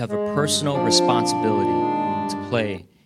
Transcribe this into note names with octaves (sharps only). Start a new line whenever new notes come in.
G#3
G2
G2
F3 D4
C4
A#2
A#2
D#3
G#3
G2
G2
G3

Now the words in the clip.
have a personal responsibility to play